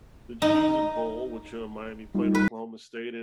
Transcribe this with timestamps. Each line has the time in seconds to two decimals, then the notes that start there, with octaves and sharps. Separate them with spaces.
0.42 D#4
2.14 G3 D#4 F4
2.35 B4